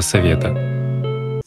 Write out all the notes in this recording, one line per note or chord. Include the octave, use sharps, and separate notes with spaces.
C3 F#3 A3 D#5
C#5
C5
C#5
A4